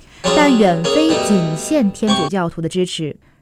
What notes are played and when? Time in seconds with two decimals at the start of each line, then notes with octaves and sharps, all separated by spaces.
0.24 F#3 G3 C#4 D4 F4 G#4
0.84 A#3 C#4 G#4
1.09 B2 G3 A3 D#4
2.08 C3 G5 C#6 D6